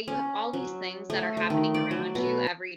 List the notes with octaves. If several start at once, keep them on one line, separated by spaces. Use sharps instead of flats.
C#4
F#3
A3
A3
D#3
D5
F#3
B2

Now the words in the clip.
you have all these things that are happening around you every